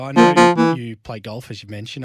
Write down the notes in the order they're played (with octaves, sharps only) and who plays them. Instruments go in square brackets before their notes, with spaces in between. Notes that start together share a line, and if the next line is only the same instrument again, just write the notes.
[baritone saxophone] F3 [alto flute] A#3
[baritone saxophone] F3 [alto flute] A#3
[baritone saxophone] E3 [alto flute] A#3